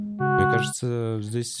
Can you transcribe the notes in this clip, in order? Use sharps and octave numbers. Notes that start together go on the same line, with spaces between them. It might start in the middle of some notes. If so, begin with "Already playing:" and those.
Already playing: G#3
C#3 F#4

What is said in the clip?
Мне кажется, здесь...